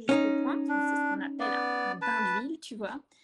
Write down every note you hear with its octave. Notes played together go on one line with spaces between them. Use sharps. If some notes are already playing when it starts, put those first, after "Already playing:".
C#4 D#4
D4
B3 D5
B4 A5